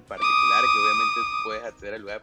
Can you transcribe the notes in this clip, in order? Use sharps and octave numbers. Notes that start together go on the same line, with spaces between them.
D6 D#6